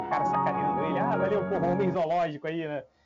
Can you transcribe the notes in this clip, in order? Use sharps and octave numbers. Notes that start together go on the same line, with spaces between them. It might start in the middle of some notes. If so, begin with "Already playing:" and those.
Already playing: C#2 F#5 A#5
G#5 C#6
C#3 F#3 C#4
A#5 D#6
C#2 G#5 C#6
C#5
C#3 F#3 C#4
A#4
F#2 C#5
C#3 A#3 C#4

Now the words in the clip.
o cara sacaneando ele. Ah, valeu, porra, homem zoológico aí, né?